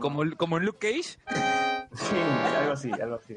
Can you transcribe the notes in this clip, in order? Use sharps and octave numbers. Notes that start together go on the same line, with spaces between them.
C4 C#4 G#4 D#5 G5
E3 G#3 D4 F4 G4 C#5